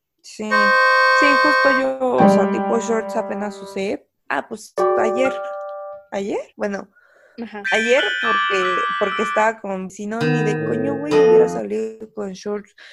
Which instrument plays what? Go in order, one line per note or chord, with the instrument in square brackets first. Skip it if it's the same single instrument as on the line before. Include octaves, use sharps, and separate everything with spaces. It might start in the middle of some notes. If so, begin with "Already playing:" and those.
[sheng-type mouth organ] C5 D#5 C#6
[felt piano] G3 G#3 G5
[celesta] F#4 G#4 [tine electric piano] D5 G5
[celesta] F6
[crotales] G6 A6 B6 D7 D#7 G7
F6 F#6 A6 C#7 F#7 G7
D6 E6 G#6 A6 D#7
E6 F#6 B6
E6 D7
[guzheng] D#3 [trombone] B3
[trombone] A2
[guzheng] F2 D#5 [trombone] A4